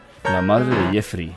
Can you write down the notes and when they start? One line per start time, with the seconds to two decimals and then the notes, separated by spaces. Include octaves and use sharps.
0.25 A#4 C#5 A5 A#5 G6
0.37 A#4
0.58 G#3
0.71 C#2 F#2 C3 E3 C#4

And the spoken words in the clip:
La madre de Jeffrey.